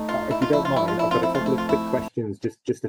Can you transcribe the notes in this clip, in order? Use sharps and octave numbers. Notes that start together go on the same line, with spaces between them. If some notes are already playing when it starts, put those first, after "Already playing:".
Already playing: A3 D#4
F4
D#4
E4
F4
F3 E4
F4
E4
F3
F4
E4
C4 F4
E4
F4
A3
E4
F4
A3 E4